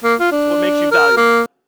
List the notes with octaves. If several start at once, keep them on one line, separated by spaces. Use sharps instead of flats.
A#3
F4
D4
A#4
A#3